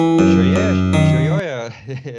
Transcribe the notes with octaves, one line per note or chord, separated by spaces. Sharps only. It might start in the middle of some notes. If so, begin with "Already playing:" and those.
Already playing: E3
F#2
F#2
D#3